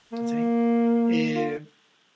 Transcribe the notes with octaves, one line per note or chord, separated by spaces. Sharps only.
A#3
F4